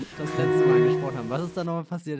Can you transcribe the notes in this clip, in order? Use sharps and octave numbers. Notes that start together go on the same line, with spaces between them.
D#3 E3 F4 F#4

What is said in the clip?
das letzte Mal gesprochen haben. Was ist da nochmal passiert?